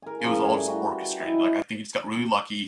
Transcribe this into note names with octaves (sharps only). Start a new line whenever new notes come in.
A#4 G#5
C#3 F3
G2 A3 G#5
F#4 B4 G5 A#5
G5
E4 D#5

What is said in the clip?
it was all just orchestrated. Like I think he just got really lucky.